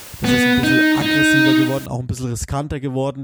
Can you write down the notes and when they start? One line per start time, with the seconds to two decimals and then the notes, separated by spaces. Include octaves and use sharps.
0.24 B3
0.63 D#4
1.02 D#4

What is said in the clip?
Das ist ein bisschen aggressiver geworden, auch ein bisschen riskanter geworden.